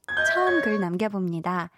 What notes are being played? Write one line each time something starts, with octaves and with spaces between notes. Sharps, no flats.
G#6
D#5 G6
E5
D#5
C#5 G#6
C#5